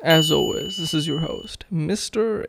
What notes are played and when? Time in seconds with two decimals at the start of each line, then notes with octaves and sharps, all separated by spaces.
0.10 F#7